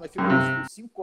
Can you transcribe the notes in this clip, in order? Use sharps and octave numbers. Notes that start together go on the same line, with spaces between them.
F#2
G2
C3